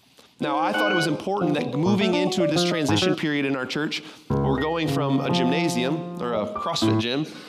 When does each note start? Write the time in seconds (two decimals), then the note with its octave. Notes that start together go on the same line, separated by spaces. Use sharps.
0.41 D#4 C5
0.74 D#4 F#5
1.41 F3
1.58 B3
1.73 B4
1.86 A#2
2.01 A3
2.13 D4
2.27 F#4
2.40 D5
2.56 F3
2.71 D#5
2.89 G#2
3.02 F#3
4.30 C#2
4.58 A#6
4.88 C#3
5.29 F3
6.33 D#5
6.56 D6
6.82 A2